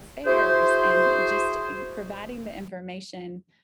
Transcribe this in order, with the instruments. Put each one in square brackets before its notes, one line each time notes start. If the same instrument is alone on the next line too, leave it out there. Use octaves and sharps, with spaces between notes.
[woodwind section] E4 F#4 G#4 C5